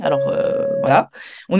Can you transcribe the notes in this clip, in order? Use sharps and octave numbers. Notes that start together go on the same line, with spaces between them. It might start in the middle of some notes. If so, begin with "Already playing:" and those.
C#5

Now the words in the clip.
Alors, euh, voilà. On